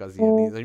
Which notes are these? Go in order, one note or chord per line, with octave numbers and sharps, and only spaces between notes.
A3